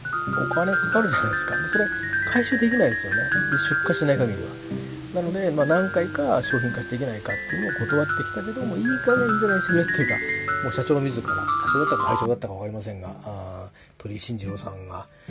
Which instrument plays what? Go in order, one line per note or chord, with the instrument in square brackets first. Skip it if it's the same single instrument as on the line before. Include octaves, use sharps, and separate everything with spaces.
[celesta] F#6
F4 D#6 F6
D#6 F6
F4
F6 G6
A4
F6 G6
C5 E6 F#6
D#6 F6
F4
G6 A6
F4
G6 A6
E4 F#6 G#6
F#6 G#6
E4 A#6
G6 A6
A4 B6
G#6 A#6
C#5 G#6 A#6
G#6 A#6
E4
G#6 A#6
E4
G6 A6
E4 F#6 G#6
F6 G6
E4
G#6
F6 G6
G4
B4
E4
E4
D#4
C#5
F#4
G#6
A#4 F6 G6
D#4
C#5
G#6
F4 G6 A6
F4
A4
C5 A6 B6
G#6 A#6
F4
A6
F#6 G#6
F4
F6 G6
F4 E6 F#6
F4
G#4
G#6
C#5 F6 G6
D#6 F6
F4
E6 F#6
F4
F6 G6
F#4 F#6 G#6
G#6 A#6
F#4
B6
A#6 C7
A4
A#6 C7
C#5 E6 F#6
F#4
F#4
E4 D#6 F6
D6 E6
E4
D#6 F6
G4
D6 E6
C6
B4 A5 B5